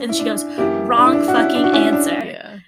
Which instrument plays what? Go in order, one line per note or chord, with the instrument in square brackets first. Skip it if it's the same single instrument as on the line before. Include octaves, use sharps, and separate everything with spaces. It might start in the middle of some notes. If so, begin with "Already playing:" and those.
Already playing: [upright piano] C#4
E4
D4
F#2 E3 A#3 E4 G4
D4
E4
D4
F#4
C#4 E4
D4
F#4
C#4 E4
D4